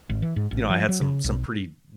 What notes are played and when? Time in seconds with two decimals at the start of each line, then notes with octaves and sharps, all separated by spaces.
0.10 G#1
0.22 E3
0.36 G#2
0.51 A1
0.70 F3
0.89 F#3
1.01 C#3
1.24 B1